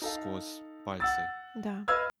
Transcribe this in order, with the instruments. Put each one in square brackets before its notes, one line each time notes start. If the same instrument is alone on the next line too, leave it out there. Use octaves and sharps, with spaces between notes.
[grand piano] D#4 A4 F5
F#5 E6 A6
B4 D#5 F5 E6 F6 G#6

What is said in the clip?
сквозь пальцы, Да.